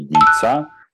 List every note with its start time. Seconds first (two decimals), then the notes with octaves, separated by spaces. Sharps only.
0.15 A5
0.21 E6
0.27 F#6